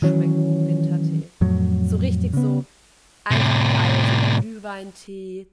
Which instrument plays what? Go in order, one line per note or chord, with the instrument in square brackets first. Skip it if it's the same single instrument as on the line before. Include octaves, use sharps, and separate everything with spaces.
[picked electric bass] D#3 E3 F#3 C#4
F2 A2 F#3
C#3 B3
[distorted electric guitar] A2 C3